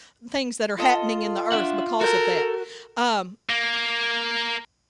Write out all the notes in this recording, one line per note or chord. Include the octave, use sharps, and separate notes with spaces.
F4 A4 D#5
D4 E5 F#5
F#4 A4 A#4 G6
A#3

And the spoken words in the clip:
things that are happening in the earth because of that. Um,